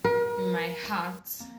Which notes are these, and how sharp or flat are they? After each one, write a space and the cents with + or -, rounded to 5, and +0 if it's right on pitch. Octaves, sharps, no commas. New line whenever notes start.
A#4 +40